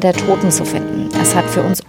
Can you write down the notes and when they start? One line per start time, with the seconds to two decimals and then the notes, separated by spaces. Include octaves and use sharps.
0.13 G2 D#3 G#3 D#4
1.13 A#2 G#3 D#4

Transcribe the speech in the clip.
der Toten zu finden. Es hat für uns